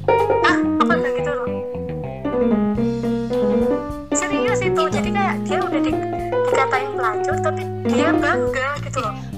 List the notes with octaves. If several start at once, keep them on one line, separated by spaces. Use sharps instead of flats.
A#4
G#4
A#4
F4
D#4
A#3
B3
D4
B3
A#3
G#3
A#3
A#3
B3
G#3
A#3
B3
D4
D4
D4
B3
F#3
G#3
F#4
F4
D#4
F4
F4
B4
A#4
G#4
F#4
F#4
A#3
B3
D4
D#4
F4
B3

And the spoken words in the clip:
Ah aku bilang gitu loh? Serius itu jadi kayak dia udah di, dikatain pelacur tapi dia bangga gitu loh